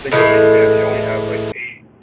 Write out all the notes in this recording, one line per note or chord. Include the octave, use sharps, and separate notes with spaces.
A2 E3 G#3